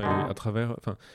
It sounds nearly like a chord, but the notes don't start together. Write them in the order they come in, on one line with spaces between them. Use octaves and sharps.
G#3 D3 B2 D#4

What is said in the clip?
Et à travers, enfin,